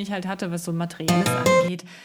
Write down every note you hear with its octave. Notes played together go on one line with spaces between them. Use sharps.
F3
B2
C5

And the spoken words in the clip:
ich halt hatte, was so Materielles angeht.